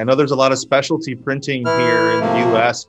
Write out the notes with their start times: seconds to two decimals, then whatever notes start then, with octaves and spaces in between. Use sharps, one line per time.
1.65 E3 E4 F6
2.21 C3 F3 A3 A#3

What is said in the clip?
I know there's a lot of specialty printing here in the U.S.